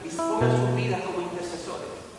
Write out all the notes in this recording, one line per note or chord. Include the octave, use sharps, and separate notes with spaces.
E4
B2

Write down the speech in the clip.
pongan sus vidas como intercesores.